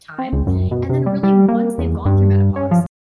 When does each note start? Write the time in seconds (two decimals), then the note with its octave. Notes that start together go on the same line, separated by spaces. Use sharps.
0.18 C4
0.32 C#2
0.47 F#2
0.71 B2
0.89 C3
1.06 G3
1.23 G3
1.48 A#3
1.78 E2
2.05 G2
2.56 C#4
2.71 F3